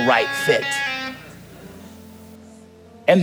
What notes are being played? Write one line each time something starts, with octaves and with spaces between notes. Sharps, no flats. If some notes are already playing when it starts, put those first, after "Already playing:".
Already playing: C#4
C#4
C4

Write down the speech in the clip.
right fit. And